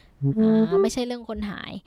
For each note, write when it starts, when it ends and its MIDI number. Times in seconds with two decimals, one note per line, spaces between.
0.21 0.33 49
0.35 0.64 57
0.71 0.83 67